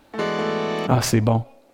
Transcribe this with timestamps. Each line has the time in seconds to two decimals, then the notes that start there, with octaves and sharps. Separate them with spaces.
0.14 A3
0.18 E3 G#3 B3 F#4 A4 D5
0.38 A3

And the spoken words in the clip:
Ah, c'est bon.